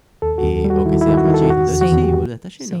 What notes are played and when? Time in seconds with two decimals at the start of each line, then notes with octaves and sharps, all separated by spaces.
0.22 D#2 A4
0.38 F#4
0.44 D#2
0.65 G3
0.70 F#4
0.86 D#3 E4
1.01 E4
1.08 D#3
1.17 F#4
1.29 D#3
1.34 A4
1.50 E2 F#4
1.71 E2
1.81 F#4
1.92 E2
2.03 G4